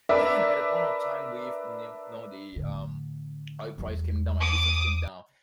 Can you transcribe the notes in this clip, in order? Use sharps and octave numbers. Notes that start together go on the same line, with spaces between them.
D4 A#4 B4 D5 E5
A2 D3
E2 G3
D6 D#6